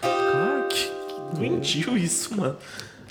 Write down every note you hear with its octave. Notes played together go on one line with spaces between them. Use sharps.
D#4 F4 G4 C5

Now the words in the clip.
Cara, que, que doentio isso, mano.